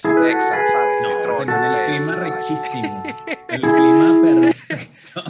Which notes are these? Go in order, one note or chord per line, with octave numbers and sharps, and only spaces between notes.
E4 G#4
B4
F#4 A4
G#4 B4
F#4 A4
E4 G#4